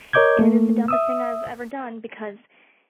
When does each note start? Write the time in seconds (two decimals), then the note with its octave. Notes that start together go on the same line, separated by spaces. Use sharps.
0.13 A#4 C#5 D#5 D6 G6 G#6
0.39 A3 A#3
0.88 E5 D#6 E6